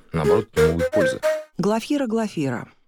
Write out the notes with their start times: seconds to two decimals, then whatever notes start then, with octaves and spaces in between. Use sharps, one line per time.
0.25 G#4
0.57 A#4
0.80 C5
0.93 D#5
1.01 C5
1.23 D#5